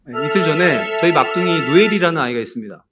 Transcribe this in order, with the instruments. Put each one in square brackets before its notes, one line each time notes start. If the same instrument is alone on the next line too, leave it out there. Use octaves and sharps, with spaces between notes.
[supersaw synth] A4 E5 F6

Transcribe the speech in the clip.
네, 이틀 전에 저희 막둥이 노엘이라는 아이가 있습니다.